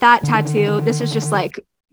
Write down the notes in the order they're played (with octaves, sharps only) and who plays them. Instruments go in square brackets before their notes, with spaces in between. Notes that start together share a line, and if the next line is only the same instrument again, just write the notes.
[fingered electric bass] D3 D#3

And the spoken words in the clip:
that tattoo. This is just like